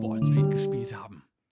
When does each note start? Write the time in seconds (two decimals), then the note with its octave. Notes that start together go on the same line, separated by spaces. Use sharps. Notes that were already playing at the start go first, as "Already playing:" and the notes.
Already playing: A2
0.22 D3
0.37 G3